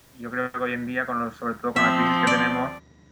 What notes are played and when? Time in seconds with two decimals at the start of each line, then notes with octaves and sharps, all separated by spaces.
1.76 F3 C4 E5
2.27 D5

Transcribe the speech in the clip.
Yo creo que hoy en día, con sobre todo con la crisis que tenemos,